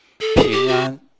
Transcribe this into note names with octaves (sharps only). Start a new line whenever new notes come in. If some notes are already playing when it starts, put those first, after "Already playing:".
A4
G#4
G4
F#4